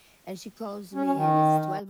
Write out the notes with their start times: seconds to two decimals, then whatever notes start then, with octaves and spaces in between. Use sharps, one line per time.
0.95 C#4
1.05 C#4
1.15 D#3